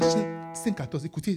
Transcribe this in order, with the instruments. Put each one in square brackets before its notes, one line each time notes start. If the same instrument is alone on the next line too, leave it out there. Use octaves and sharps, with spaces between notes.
[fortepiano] E3